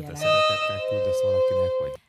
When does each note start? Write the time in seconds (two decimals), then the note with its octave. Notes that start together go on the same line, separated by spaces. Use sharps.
0.19 D#5 E6
0.77 C5